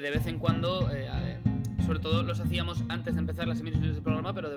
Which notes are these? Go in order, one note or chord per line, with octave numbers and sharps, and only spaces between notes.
C2 A#2 A#3
A#2 G#3 C4
C2 A#2 A#3
C2 A#2 F3
A#2 G#3 C4
F2 F3 G#3 C4
G#2 G#3 C4
F2 D#3 A#3
A#2 A#3
F2 F3 A#3
A#2 A#3
F2 C3 F3 A#3
A#2 G#3 C4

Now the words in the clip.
de vez en cuando, eh, eh, sobre todo los hacíamos antes de empezar las emisiones del programa, pero de